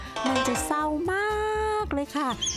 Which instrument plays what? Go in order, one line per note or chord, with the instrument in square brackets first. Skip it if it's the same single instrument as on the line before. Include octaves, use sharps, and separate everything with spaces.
[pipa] A3
G3
C4
F#3
D#3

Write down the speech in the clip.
มันจะเศร้ามากเลยค่ะ